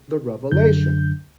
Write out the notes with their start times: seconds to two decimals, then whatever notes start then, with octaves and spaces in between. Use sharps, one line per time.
0.51 F#2 D3 G6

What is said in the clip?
the revelation.